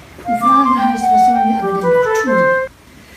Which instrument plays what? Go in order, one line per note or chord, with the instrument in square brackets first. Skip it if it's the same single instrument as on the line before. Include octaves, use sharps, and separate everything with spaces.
[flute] F5
D6
C6
G5
F#5
G5
G4
B4
A4
C5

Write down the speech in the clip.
Die Frage heißt, was sollen wir aber denn doch tun?